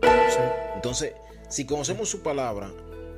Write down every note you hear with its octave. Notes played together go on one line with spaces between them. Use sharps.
A#4 B4 E5 A5